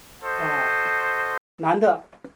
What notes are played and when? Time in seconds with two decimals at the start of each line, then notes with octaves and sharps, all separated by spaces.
0.21 F#4 A4 C5 D#5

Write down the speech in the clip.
啊，男的